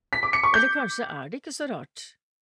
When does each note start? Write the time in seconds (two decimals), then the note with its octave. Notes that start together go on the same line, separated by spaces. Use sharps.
0.13 B6
0.23 D6
0.33 C#7
0.43 C#6
0.54 G6